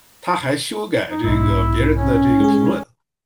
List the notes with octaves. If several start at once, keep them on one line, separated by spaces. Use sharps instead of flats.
D#4
B1 G#2 E4
C#4
G#3 G#4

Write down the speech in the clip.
他还修改这个别人的这个评论